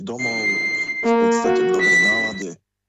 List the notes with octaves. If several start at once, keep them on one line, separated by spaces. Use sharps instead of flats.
C7
A#3
F#4
B6